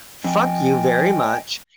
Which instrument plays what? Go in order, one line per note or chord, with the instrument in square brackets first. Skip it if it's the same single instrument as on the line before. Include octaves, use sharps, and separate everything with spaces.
[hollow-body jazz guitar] F2 [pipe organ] D#5 G5 G#5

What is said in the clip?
fuck you very much.